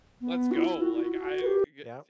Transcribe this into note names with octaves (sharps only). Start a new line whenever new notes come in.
B3
F#4
E4
F#4
E4
F#4
F#4
B4
G4